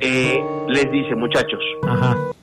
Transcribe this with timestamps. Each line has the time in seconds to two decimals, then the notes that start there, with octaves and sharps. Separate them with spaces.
0.24 D3 D#3 C#5
1.83 D3 F#3 A#3 B4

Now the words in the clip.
Eh, les dice, muchachos, Ajá.